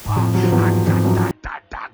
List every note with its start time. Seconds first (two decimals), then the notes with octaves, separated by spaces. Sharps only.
0.08 G#2
0.16 F2 A2 F3
0.34 F#3
0.43 F3
0.52 E2 G#2 E3
0.87 F2 G#2 F3
1.05 F#2 F#3